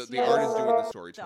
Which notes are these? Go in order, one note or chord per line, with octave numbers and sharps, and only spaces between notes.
B3
A#3
A3
A3
A#3